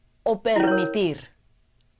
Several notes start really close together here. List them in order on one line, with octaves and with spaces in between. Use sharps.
E4 C#4 B4 C#5 A#4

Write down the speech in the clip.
o permitir.